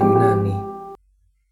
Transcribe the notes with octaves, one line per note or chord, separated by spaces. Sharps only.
F3 G#3 C4 G4
G4